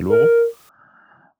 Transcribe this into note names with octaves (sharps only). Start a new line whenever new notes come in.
A#4